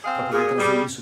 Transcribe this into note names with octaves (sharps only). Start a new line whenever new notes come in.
C4 G#4 F5
A#2 G#4
G3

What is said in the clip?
para poder trazer isso